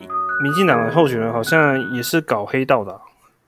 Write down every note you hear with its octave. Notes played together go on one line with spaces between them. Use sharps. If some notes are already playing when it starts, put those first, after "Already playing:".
Already playing: F#2 F#3
D#6
F#6
D#6
D#3 B3 D#4 G#4 G#6
F#6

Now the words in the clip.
民进党的候选人好像也是搞黑道的。